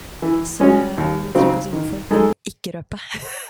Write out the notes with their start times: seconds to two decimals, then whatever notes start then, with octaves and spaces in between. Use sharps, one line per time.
0.22 E3
0.60 G#3 C#4 F#4 C#5
0.98 D#2
1.35 C#3 F#3 C4 D#4
1.73 D#3
2.11 G#3 D#4 A4